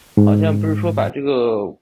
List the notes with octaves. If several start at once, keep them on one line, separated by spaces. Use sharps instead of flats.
G#2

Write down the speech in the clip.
好像不是说把这个